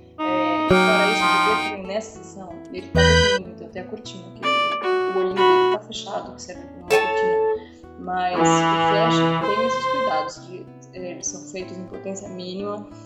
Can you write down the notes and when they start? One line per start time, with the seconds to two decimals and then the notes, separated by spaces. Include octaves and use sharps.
0.19 D#4
0.71 F#3 A#3 D#4 G5
1.21 F3
2.95 E2 B4 B5 G6 A#6
4.43 D5
4.83 F#4
5.36 F#4 B5
6.91 A4 C#5 G#5 A5
8.35 E3
9.45 C5